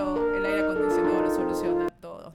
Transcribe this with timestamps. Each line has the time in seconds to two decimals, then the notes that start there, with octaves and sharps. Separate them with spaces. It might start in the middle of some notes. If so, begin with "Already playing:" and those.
Already playing: D4
0.16 A#4
0.45 D#4
0.76 D4 A4
0.91 F4
1.05 D#4
1.35 C4
1.65 F4